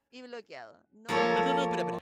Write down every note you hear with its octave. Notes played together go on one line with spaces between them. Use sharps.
F3 A#3 A4 C#5